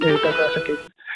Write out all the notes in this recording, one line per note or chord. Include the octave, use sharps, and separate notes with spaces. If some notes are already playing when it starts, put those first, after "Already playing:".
A#4
G4
A4
E4
B4